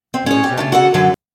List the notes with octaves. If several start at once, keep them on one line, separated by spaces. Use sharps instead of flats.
C4
C#4 G#4 C#5
G3 G4
C#3 A3 D4
F#4 A4 F#5
F#2 D3 F#3 F5